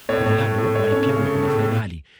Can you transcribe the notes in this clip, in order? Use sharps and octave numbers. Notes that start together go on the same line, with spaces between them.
A2 C#5
A2
A3
A2
A3 C#5
C#4
C#3
A3
A2
A2